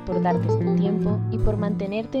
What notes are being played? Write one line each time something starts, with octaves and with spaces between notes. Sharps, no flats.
F3 A4
A#4
A2
A4
F3
G4
F3 F#4
A2
A2
F3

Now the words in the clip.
por darte este tiempo y por mantenerte